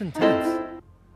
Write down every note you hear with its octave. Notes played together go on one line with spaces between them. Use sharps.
D#4
C4 E4 F4 A4 C5 D#5
E4